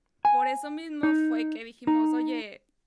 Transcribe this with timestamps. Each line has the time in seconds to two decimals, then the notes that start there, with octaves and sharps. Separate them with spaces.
0.25 G#5
1.03 D#4
1.87 D#4